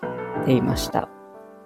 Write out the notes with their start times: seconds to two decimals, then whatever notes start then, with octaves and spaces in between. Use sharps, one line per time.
0.03 B1 B4
0.18 A4
0.34 A2 E3 A3 D4 G4
0.50 F#4
0.67 E4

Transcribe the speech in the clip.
ていました。